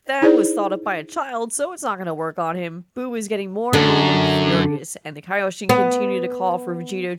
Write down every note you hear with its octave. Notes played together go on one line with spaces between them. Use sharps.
D#4 E4 G#4 C5 D5
F#2 D3
B3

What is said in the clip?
That was thought up by a child, so it's not going to work on him. Boo is getting more and more furious, and the Kaioshin continue to call for Vegito